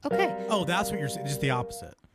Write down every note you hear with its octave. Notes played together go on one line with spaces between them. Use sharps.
F#3 G3 C4 A#4 F5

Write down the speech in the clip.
Okay. Oh, that's what you're saying. Just the opposite.